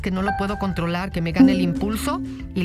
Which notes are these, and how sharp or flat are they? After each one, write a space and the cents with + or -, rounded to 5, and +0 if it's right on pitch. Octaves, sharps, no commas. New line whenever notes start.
G5 +0
C4 +25